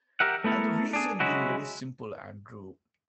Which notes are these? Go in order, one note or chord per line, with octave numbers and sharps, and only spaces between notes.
G4 A#4 E5 F#5
A3 B3 E4 A4 A#4
D4 G#4
C#3 F#3 G#3 C#4 E4 F#4